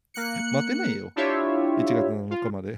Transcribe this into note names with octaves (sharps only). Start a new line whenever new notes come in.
A#3 F#6 C#7
D4 E4 F4 G4 C#5 E5
F4